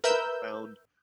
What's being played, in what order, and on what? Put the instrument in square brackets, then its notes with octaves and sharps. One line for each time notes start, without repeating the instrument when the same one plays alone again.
[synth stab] A#4 B4 E5 E6 G6